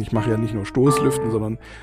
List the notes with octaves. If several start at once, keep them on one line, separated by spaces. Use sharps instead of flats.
D#4
C#2 C3 A4 D6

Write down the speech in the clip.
Ich mache ja nicht nur Stoßlüften, sondern